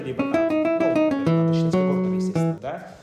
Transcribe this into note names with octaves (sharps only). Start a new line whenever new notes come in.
C#4
E4
D#4
E4
E4
D#4
C#4
E3
F#3
E3